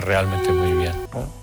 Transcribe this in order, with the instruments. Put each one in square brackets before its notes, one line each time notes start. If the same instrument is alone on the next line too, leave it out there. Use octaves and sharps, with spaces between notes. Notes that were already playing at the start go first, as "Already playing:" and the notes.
[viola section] F#4 G5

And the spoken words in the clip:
realmente muy bien.